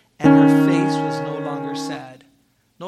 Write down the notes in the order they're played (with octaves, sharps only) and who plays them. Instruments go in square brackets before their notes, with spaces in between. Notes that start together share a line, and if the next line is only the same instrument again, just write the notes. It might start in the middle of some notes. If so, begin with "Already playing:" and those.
[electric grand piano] D#3 C#4